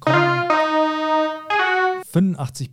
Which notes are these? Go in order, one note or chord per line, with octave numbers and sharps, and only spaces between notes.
D#4
F4
D#4
G#4
F#4